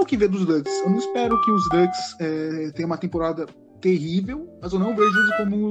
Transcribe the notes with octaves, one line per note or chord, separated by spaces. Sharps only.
G4
D6
F#5
E5
D#6
F#6
E5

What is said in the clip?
o que vê dos Ducks. Eu não espero que os Ducks é, tenham uma temporada terrível, mas eu não vejo eles como